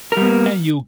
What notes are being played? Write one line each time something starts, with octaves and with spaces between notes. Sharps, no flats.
G3 A#3 B3 A#4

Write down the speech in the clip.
And you